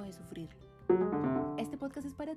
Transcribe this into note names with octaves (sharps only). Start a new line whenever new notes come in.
F#3
G#3
D3
C3
D3